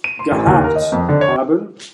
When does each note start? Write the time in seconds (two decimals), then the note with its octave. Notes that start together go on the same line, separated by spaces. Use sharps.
0.04 D#7
0.19 C6
0.31 A1
0.46 D#2
0.64 A#4
0.76 D#5
0.92 F2
1.09 D3
1.21 C#5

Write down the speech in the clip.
gehabt haben,